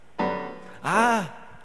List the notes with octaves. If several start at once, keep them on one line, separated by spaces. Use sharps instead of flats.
F#2 D3 G3 B3 B4
A2 G3 B3 C#5